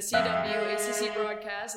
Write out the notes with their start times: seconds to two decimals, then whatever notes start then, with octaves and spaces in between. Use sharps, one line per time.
0.14 F2 E5 F5 F#6
0.45 G#3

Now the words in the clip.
CW ACC broadcast.